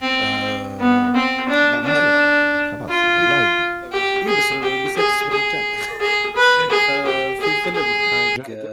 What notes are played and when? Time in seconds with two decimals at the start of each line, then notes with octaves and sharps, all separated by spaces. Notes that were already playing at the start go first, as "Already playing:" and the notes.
Already playing: C4
0.80 B3
1.14 C4
1.49 D4
1.84 D4
2.89 F4
3.92 G4
4.28 G#4
4.62 G4
4.97 G#4
5.32 G#4
6.00 G#4
6.36 B4
6.70 G#4
7.06 G4
7.40 G#4
7.75 G#4